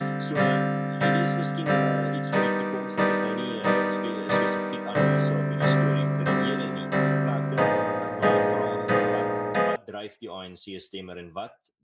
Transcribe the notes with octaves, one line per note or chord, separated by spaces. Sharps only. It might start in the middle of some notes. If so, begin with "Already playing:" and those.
Already playing: D3 G3 C4 F4
D3 G3 C4 F4
D3 G3 C4 F4
D3 G3 C4 F4
D#3 G3 B3 D4
D#3 G3 B3 D4
D#3 G3 B3 D4
D#3 G3 B3 D4
D2 D3 G3 C4
D2 D3 G3 C4
D2 D3 G3 C4
D2 D3 G3 C4
A#1 G#2 F3 G#3 B3
A#1 G#2 F3 G#3 B3
A#1 G#2 F3 G#3 B3
F3 G#3 B3